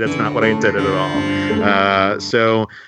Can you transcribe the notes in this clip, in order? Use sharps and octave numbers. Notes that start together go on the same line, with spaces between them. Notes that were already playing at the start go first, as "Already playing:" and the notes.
D3 E3
A2
A2 A3
A#2
D3 F3
G2
A3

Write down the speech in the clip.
that's not what i intended at all. Uh, so